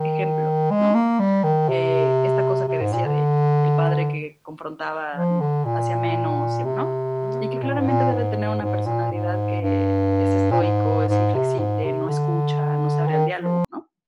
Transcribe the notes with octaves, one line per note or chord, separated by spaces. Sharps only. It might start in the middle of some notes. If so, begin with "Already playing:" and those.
Already playing: D#3
G#3
A#3
G3
D#3
C3
C3
G#2
A#2
D3
F3
D3
A#2
C3
A#2
G#2
A#2
G#2
G#2
A#2
G#2
G2
A#2
G#2
G#2
C3
G#2
C3
D3
D#3
F3